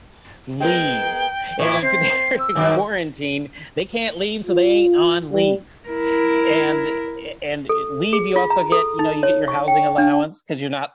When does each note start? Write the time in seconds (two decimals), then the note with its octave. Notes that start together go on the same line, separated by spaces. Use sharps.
0.60 G#3 B3 A#4 G5
1.59 A2 E3 E4 C#6
1.82 C4 C7
2.39 E6
2.55 G2 D#3 F#3
4.47 F4
5.32 G3
5.88 E4 A#4
7.69 A4
8.13 G#4
8.36 F4
8.50 A#5
8.72 A4
8.99 D#4
9.23 C#5
9.48 C#6
9.68 G5
9.98 D4